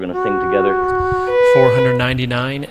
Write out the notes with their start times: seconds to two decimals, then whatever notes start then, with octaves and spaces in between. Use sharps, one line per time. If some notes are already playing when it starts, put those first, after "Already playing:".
0.13 F#4
1.30 B4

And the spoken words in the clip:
going to sing together. 499